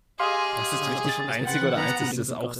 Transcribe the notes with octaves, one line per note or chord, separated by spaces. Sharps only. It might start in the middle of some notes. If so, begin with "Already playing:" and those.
G4 G#4 D#5 F5 C6
A6
B4 C5 F#5 G5
B3 A#5